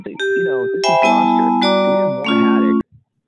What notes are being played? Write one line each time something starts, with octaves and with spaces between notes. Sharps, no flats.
G4
C5 E5 G5 G#5 B5
G3 B3 E4 G#5 A5
G3 F#4 D5 A#5 D6
A3 C#4 F4